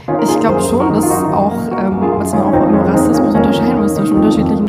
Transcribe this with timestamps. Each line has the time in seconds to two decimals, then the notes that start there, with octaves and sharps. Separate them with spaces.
0.08 D#3 C#4 F4
0.19 A#4
0.28 A#3 F4 G#4
0.49 F#2 G#4 C5
0.70 F#2
0.80 F#4 A#4
0.90 D#3
1.03 F4
1.10 F#2 D#4 F#4
1.30 F#2
1.51 A#3
1.71 A#3 F#4 A#4
1.92 F#2
2.02 F4 G#4
2.13 F#2
2.33 D#3 C#4 F4
2.48 C#4
2.53 F2 C4 D#4
2.73 G#3 C#4 F4
2.94 D#3 C4 D#4
3.14 F2 A#3 C#4
3.35 F2 A#3 C#4
3.56 D#3
3.76 D#3
3.96 D#3
4.16 F2
4.37 F2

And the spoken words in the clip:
ich glaube schon, dass auch, ähm, dass man auch im Rassismus unterscheiden muss zwischen unterschiedlichen